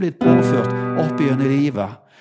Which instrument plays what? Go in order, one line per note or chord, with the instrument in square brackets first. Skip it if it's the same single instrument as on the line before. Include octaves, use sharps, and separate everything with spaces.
[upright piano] B2 G3 B3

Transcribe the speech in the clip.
blitt påført opp gjennom livet.